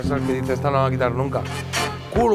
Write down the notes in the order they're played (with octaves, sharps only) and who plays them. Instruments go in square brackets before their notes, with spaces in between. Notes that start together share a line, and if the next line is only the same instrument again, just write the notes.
[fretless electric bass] F2 C3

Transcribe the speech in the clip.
esas que dice esta no la va a quitar nunca. Cool